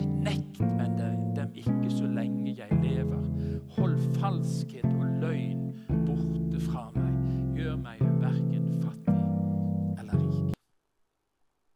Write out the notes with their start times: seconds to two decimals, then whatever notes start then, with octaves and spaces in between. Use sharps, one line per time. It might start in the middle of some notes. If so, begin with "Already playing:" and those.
Already playing: F2 D3 G3
0.60 A2 F3 A#3
1.66 B2 G#3 C#4
2.71 E2 C#3 E3 G#3
3.78 C3 E3 A3
4.84 C3 F3 A3
5.89 C#2 C#3 E3 A3
6.95 C2 C3 F3
8.01 C3 E3 A3
9.07 G2 E3 G3 A#3
10.12 F#2 C#3 E3